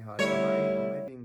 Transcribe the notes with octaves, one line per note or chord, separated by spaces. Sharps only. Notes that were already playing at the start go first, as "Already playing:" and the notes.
D3 G3 A3 E4 C#5